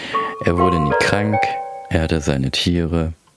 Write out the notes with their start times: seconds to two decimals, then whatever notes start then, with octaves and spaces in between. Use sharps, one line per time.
0.14 A4 C#6
0.57 F#4 G4 A#4 F5 C6
0.90 A4 B4 D5 A#5
1.33 C#5 G5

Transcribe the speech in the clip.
Er wurde nie krank, er hatte seine Tiere,